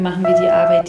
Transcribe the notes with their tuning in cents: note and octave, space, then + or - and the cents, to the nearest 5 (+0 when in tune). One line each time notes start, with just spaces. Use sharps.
E5 +10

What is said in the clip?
machen wir die Arbeit,